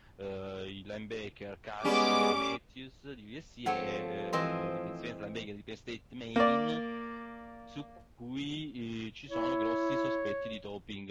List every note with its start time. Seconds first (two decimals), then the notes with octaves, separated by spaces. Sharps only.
1.84 G3 G#3 B3 C#4 G#4 D6
3.66 F3 A3 C4 C#5 F#5
4.33 E3 C4 D#5 C6
6.36 A#3 D5
9.30 E4 C#5